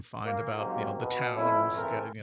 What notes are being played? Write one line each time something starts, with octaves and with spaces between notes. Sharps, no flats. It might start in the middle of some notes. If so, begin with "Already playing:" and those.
A#2 A#3
G#2 F#3 A#3 C4 C#4 G4
B2
F2 C#4 E4
C#3 E3 A3 C4 A4 A#4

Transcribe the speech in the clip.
find about, you know, the town. He's got, you know,